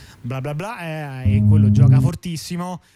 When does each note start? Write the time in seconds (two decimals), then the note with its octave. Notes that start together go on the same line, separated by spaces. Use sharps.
1.25 G#2
1.77 C3